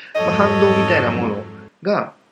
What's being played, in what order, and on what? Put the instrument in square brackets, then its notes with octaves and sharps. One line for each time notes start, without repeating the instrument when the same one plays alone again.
[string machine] F2 G#2 F#3 [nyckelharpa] A4 C#5 [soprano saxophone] D#5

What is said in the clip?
まあ、反動みたいなものが、